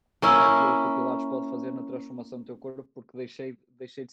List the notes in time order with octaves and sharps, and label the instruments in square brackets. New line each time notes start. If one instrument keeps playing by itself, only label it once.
[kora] A#3 C#4 E4